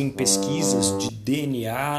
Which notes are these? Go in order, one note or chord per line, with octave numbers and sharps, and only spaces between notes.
G2
G2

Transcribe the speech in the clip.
em pesquisas de DNA